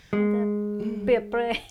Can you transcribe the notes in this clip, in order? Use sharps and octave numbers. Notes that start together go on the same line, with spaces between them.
G#3